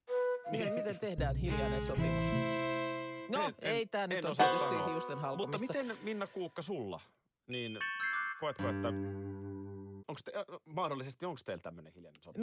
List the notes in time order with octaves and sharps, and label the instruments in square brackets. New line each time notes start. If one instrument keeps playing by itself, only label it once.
[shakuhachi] B4
F5
D#5
[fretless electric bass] B1 C#3
[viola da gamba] G#3
[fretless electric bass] A1 C3 E3 [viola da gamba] E4 C5
[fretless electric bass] C3 A3
[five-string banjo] B3 F#4 C5
[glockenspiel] D#7 G7
C#6 G6 A6 C#7 E7 F#7
E6 G6 G#6 C7
D6 F#6
[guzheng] G2